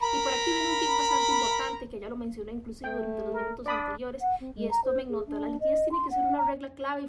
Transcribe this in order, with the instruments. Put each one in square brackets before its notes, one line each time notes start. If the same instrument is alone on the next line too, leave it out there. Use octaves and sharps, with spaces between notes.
[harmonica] A#4 A#5 B5
[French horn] A3 [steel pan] G5
[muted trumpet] A#4
[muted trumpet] D4 [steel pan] D5 B5 D#6
[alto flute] F#5
C4
G#3
A#5
C5
G#4
D4
D#5
C6
F#5
A#5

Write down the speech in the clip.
Y por aquí viene un tip bastante importante que ya lo mencioné inclusive durante los minutos anteriores y esto me nota, la liquidez tiene que ser una regla clave y